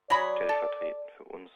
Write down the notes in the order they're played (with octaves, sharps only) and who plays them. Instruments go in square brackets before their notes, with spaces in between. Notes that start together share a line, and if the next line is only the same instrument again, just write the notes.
[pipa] F#3 G#4 B5 [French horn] D5
[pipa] A4